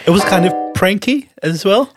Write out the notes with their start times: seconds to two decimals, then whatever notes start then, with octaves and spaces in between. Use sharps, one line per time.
0.19 D#4 G4 G#4 B4 C5 D5 F#5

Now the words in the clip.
It was kind of pranky as well.